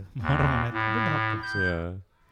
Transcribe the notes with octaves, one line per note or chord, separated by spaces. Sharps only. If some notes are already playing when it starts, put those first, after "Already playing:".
D#2
A2
G6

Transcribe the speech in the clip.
ma arvan, et küll ta hakkama saab.